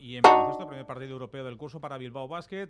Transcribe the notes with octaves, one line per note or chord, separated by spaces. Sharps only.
D4 D#4 F#4